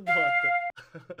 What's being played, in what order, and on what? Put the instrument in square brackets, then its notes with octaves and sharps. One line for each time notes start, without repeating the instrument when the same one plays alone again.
[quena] F5